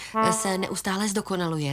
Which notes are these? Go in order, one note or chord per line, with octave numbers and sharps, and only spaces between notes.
A3